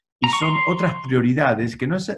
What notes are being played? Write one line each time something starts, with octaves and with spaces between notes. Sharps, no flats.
A#5
C#6
C6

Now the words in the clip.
y son otras prioridades que no,